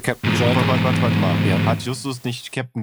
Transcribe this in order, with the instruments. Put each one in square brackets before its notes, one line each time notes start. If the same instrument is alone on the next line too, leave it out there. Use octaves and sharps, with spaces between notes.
[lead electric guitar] E2 G#2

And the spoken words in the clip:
Captain Joy. Warte, warte, warte, warte mal. Ja. Hat Justus nicht Captain